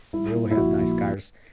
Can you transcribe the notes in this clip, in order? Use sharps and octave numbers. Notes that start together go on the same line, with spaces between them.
G3 E4
A#2
E4
A#1 F#4
A#1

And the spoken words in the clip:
They all have nice cars.